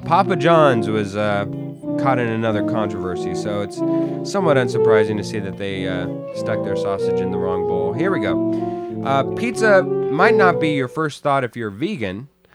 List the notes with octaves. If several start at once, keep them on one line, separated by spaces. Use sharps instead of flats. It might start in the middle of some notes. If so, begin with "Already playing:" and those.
Already playing: B2 F#3
F4
C#3 E3 G3
C#3 E3 G3
C3 E3 G3 D4
A2 F3 D#4
F4
A2 E3 G3 F#4
F4
C#3 E3 G3 E4
F4
B2 F#3 G4
A4
A#2 F3
C#3 E3 G3
C#5
A2 E3 G3 C5
B4
B2 F#3 A#4
G#4
A#2 F3
E4
A#2 F#3 E4
F4
A2 F3
F#4
C#3 F#3 F#4
G4
B2 F#3 A4
B4